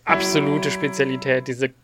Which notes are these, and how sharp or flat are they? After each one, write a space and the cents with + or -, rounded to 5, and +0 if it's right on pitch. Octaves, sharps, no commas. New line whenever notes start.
F#3 +35 E4 +10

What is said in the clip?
absolute Spezialität, diese,